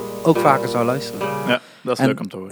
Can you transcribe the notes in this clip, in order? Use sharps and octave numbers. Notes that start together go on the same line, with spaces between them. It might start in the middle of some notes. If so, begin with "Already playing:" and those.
Already playing: A#2 G3 G#3
A#2 G3
C#3 G3